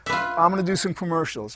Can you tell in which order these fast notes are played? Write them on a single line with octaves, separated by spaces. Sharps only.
E5 B4 F4